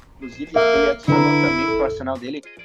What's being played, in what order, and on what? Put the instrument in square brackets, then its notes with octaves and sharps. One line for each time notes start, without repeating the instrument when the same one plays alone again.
[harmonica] A#3 [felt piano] E5
[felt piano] D3 B4 A#5 [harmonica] E4
[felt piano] A4